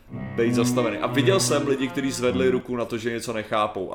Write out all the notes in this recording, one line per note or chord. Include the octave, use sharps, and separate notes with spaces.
C2
B2
D#4
B2
D#4
F3
F#2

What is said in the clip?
být zastavený. A viděl mm. jsem lidi, kteří zvedli ruku na to, že něco nechápou.